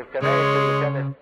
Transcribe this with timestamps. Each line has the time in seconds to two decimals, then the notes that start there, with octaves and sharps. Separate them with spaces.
0.22 C#3 G#3 C#5 C6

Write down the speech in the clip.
الكنائس اللي كانت